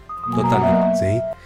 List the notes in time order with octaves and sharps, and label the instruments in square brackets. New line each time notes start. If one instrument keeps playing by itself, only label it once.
[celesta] D#6
[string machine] B2 F#3 A#3 [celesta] D#6
[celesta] G#5
A#5
F#5
E5
D#5
E5